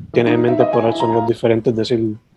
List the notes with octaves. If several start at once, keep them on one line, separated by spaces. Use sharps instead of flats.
E3
D#4
E5
D#5
G#5
E4
A#5
F5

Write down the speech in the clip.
tienes en mente explorar sonidos diferentes, es decir,